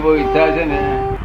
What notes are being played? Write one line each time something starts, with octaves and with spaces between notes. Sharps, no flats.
G4
G4